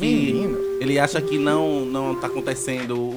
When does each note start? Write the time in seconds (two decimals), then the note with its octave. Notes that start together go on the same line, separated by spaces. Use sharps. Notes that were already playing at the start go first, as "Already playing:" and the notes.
0.09 A#3
0.25 G4
1.15 G4
2.04 F4
2.26 G4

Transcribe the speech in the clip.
Menino. Ele acha que não, não tá acontecendo